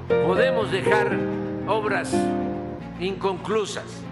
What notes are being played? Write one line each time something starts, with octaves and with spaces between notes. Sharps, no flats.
F3 A#4 D5
D2 C5 D#5
C3
D2 G4 A#4
G3 D#4 G4
D2
C3
C4
G3 D4 F4
D2